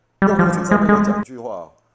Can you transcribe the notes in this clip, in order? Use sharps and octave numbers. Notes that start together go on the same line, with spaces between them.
G3
F3
G#3
G#3